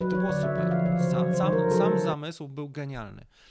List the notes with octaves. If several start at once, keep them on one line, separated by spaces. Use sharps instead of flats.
F#3 B4
C#5
D3 D5
E5
F3 E5
F5
C#3 C#5
C5
F#3 C#5
C5
D#3
A#4
F#3 A4